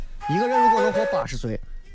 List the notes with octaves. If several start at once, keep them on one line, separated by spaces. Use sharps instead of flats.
G#5
A5
B4
C#5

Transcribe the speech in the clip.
一个人如果能活八十岁，